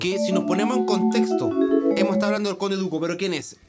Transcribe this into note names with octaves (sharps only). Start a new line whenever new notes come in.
A3 D5
D4 E5
A3 F#5
F#4
A3
F#4
F#5
E4 E5
C#4 F#4
G#4
E4 A4
B4
G#3 C#5
G#3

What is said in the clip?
Que si nos ponemos en contexto, hemos estado hablando del Conde Dooku, pero ¿quién es?